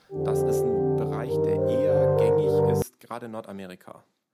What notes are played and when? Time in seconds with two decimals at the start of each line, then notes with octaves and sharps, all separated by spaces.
0.12 F2 D3 G4
0.70 F2 D3
1.28 G2 D#3 A#4
1.57 C5
1.86 G2 D3
2.14 A#4
2.43 G2 D3 A#4